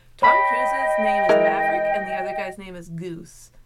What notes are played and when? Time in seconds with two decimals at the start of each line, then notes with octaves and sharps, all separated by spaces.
0.22 C#5 D#5 G5 B5 B6
1.29 E3 G#3 A#4